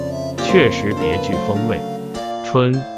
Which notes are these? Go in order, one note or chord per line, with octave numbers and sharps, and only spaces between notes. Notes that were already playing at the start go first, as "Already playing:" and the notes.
Already playing: F2 C#3
F2 C#3 F3 A#3 C5
C5
A#4
B4
C#3 F#3 A3 C5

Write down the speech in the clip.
确实别具风味。春